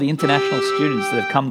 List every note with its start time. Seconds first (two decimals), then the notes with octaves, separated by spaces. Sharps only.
0.20 G4 E6
0.98 G5